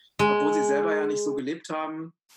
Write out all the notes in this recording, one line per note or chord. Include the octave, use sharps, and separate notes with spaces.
G#3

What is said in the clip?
obwohl sie selber ja nicht so gelebt haben.